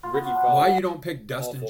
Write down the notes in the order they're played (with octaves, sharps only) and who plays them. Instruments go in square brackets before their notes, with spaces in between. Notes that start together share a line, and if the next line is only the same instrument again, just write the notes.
[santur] F4
B3
F#4
D4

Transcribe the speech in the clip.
Rickie Fowler. Why you don't pick Dustin Awful.